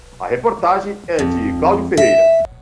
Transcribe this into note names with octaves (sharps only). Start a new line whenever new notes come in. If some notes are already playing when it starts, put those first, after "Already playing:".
F2
E5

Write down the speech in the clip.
A reportagem é de Cláudio Ferreira.